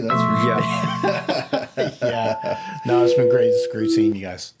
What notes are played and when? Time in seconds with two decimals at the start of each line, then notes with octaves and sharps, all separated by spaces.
0.10 B2 F3 A3 E5 C6 C#6 E6
2.13 A5
2.89 F4
3.05 B4
3.80 E4